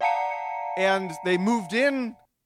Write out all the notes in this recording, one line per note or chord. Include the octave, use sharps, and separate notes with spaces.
D5 F5 F#5 A5 A#5 C#7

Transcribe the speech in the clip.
and they moved in